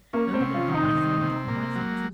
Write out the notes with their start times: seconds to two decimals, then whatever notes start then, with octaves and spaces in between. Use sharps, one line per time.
0.13 A#3 C#4
0.34 C4
0.41 C3
0.54 F4
0.68 D#3
0.75 D#4
0.95 C3
1.21 C3
1.48 A#3
1.75 F#3